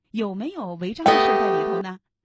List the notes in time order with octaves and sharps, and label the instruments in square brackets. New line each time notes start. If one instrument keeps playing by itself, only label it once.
[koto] A3 B3 D#5 [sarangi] G4 [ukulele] G5